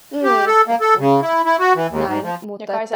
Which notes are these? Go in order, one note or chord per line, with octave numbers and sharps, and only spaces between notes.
G4
A4
A#3
A4
C#3
E4
E4
F#4
E3
D#2
G#2
F3